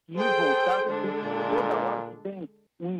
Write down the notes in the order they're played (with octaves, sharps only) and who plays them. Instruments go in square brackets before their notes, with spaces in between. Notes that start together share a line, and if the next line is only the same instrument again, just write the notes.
[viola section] G#4 A4 G5 [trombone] C5
[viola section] D3 G#3 D4
[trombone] A#2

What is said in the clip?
que ir, voltar, tu tem toda hora tu tem um